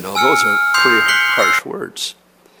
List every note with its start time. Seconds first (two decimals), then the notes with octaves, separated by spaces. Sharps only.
0.15 G#5 E6 F6 C#7
0.74 C6 D#6 G6 C7 F7
1.08 F#6 B6 C#7 F#7 G7
1.39 E6 F#6 A#6 C7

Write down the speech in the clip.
Now, those are pretty harsh words.